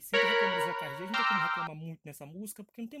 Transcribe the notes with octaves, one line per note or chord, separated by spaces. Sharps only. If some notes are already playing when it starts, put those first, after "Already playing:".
A#4 C#5 A#5 B5 F#6
G5 A#5 C6 D6 E6 F6